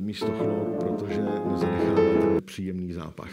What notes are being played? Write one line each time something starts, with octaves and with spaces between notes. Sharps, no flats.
A2 A4
F3 A3 D4
A2
F3 A3 D4
G#2
F3 G#3 C4
G#2 G#4
F3 G#3 C4
F2
E3 G#3
F2 A4
E3 G#3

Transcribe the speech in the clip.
místo chloru, protože nezanechává ten nepříjemný zápach.